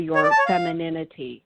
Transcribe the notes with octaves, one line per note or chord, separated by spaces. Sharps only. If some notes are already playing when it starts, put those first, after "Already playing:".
C#5
D5
A5
C#5
F5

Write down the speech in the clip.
your femininity,